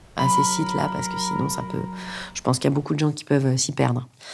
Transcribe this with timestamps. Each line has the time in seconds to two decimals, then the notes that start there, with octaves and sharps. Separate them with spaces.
0.20 F#3 A#4 B5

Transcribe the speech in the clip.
à ces sites-là, parce que sinon, ça peut. Je pense qu'il y a beaucoup de gens qui peuvent s'y perdre.